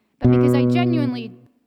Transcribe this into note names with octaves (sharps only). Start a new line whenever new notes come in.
B2